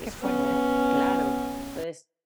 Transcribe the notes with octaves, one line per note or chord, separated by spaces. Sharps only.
B3 C#4